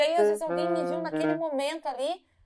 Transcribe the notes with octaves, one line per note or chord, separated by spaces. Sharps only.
G#3
F3
D#3
D#3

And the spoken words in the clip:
aí, às vezes, alguém me viu naquele momento ali,